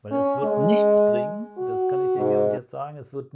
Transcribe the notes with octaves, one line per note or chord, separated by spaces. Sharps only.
C#4
G#3
F#4
G#2